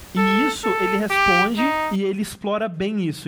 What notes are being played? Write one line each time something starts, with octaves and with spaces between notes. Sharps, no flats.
A4
A4
G4
D#4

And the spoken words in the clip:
E isso ele responde e ele explora bem isso.